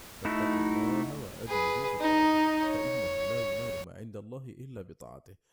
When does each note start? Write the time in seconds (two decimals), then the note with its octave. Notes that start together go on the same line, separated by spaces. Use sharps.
0.25 A3 D#4 E4 F#4
1.48 G#4 B4
2.00 D#4
2.65 C#5